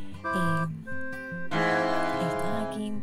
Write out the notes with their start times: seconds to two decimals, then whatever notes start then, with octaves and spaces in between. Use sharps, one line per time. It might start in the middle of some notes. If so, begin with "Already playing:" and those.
0.24 E4 C5 D6
0.86 C5
1.51 G#2 E3 F5 C6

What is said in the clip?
eh, está aquí